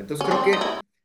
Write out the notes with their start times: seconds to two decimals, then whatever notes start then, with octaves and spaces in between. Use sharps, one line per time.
0.21 C#4
0.31 C4 D4
0.53 D#4
0.61 E4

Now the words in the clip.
Entonces creo que